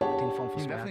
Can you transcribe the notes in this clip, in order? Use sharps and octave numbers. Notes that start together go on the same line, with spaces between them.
D4 G4 G#4 C#5 F#5 A5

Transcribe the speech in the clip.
At det er en form for En smerte.